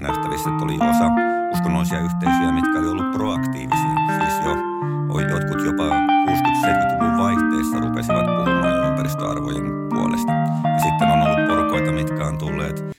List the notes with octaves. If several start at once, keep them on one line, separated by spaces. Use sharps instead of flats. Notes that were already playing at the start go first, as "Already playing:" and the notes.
D#3 A4
D#3
A#3 F5
F4
F3
F3
C4 G5
D#4
C4
C3
D#3 A5
A5
G3
A5
F4
D3
G3
D4
D4 G5
G5
C3 G5
A5
G3 F5
A#3
D#4
A#2
F3 D#5
D5
C4 C5
D#5
D3
D3
G3
A#3
D#3 F5
D#3 F5
A5
A3 F5
D#5
D#4
D5
D#3 C5
D#3
G3